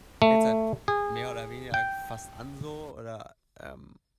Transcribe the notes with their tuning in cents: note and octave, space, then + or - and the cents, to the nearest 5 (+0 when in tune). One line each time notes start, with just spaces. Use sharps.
A3 +15
G#4 -25
G5 -5